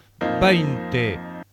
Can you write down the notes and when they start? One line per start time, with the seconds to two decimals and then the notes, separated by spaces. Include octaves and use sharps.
0.21 F2 F3 A#3 D#4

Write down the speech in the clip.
20